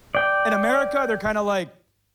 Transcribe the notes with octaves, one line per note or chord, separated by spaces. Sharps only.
D5 G5